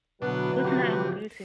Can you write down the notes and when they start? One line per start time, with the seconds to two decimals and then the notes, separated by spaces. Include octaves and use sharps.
0.22 B2 D3 E3 F#3 D4 B4
0.64 C3 F3 G4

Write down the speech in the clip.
Guten Abend, grüße